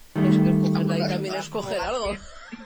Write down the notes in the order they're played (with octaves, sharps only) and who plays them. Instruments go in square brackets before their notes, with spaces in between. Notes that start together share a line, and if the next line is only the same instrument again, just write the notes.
[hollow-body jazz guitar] D#3 G3 A3